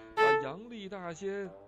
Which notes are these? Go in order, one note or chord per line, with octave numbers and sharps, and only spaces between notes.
A4